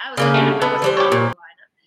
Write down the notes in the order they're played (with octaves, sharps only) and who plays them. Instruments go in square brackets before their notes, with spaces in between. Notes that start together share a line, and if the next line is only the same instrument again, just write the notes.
[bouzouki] C#3 A#3 C#4
[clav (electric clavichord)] D3 G3 A3
[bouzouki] B3 [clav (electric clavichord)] A4
[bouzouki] E3 G3 C5
[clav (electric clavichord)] G4 C#5
[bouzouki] A#2